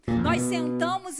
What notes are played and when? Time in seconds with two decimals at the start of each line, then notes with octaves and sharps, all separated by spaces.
0.08 A#2
0.17 F2
0.26 A#2
0.34 B2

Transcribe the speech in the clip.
Nós sentamos